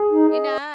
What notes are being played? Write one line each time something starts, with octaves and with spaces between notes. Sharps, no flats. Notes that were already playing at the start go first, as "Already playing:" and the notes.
Already playing: G#4
D#4
D#5